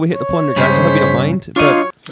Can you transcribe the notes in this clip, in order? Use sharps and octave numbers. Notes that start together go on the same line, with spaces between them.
C#5
G2 C#3 G#3 C5 B6
F#3 D4 F4 C#5 D#5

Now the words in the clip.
we hit the plunder, guys. I hope you don't mind. But